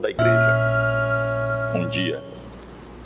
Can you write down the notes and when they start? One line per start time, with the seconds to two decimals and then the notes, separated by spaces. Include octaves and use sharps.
0.19 A#2 C#4 E5 F6